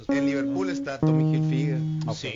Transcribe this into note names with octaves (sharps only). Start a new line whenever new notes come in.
C#4
D#3